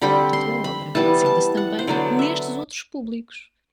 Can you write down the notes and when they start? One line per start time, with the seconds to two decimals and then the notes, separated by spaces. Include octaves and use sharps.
0.01 D3 G3 C4 B5
0.33 C6
0.64 B5
0.95 E3 G3 B3 A5
1.26 A5
1.57 F#5
1.79 C5
1.87 D3 F#3 B3 D5
2.19 E5